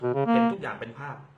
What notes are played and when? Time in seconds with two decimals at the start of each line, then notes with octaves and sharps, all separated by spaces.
0.03 B2
0.14 C#3
0.26 A#3